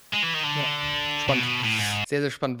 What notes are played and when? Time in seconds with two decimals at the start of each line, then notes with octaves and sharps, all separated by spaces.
0.14 G#3
0.23 E3
0.35 D#3
0.44 D3
1.28 C3
1.33 B2
1.64 A2
1.78 G#2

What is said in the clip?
Ja, Spannend. Sehr, sehr spannend.